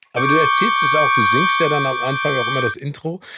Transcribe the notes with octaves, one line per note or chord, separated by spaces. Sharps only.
C#6 D6 G6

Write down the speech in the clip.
Aber du erzählst es auch, du singst ja dann am Anfang auch immer das Intro,